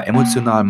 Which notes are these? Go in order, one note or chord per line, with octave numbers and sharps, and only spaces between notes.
A#3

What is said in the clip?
emotionalem